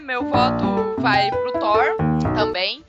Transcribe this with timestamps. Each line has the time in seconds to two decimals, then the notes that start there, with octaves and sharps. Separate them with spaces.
0.20 D4
0.34 A#1
0.63 G3
0.77 A4
0.97 C3
1.13 G5
1.32 B4
1.54 E4
1.74 A4
1.99 D#2
2.25 B1
2.40 A4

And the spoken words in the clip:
Meu voto vai pro Thor também.